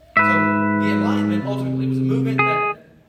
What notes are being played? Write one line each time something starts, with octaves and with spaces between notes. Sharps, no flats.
G#2 B4 E5
C3
G#4